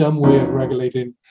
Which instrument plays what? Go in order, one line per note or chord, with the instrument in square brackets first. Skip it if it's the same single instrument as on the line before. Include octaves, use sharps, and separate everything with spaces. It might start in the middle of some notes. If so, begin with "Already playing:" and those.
[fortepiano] E2 C3 F3 C#4 D#4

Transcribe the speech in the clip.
dumb way of regulating,